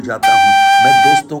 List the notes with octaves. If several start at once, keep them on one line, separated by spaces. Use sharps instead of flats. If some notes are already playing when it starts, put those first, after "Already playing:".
G5